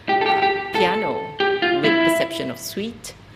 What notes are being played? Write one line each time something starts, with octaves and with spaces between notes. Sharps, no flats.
G4
A4
G4
G4
A4
G4
F4
E4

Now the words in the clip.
uh, piano with perception of sweet,